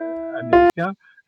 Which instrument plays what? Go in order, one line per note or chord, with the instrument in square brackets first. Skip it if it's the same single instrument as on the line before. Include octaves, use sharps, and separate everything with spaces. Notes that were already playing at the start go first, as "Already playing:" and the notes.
Already playing: [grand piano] E4
F4